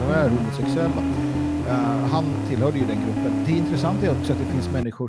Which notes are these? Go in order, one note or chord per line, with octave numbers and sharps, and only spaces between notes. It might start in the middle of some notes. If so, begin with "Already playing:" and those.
Already playing: E2
F#3
C#3
A#3
C#3
C3 C#4
C#4
E2
C#4
C3
D4
E2 D4
C3
C#4
C3
G#2
G#2
G#2
G#2 C4
C#4
C4
G#2
C#4
G#2
F2 D4
C3
F2
F2
F2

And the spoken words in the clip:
de är homosexuella. Uh, han tillhörde ju den gruppen. Det intressanta är också att det finns människor